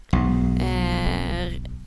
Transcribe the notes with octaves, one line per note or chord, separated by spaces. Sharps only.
B1 G#2